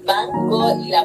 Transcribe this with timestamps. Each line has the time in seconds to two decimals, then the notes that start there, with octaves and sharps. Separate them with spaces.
0.29 G#5
0.34 D#3 F#3 A#3 A#5
0.60 G#5